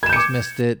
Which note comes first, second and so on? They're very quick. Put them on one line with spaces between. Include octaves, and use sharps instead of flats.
G#6 E7 G6 C#7 D6